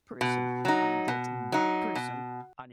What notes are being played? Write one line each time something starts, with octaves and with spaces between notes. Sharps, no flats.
B2
F#3 D#4
B2
F#3 D#4
B2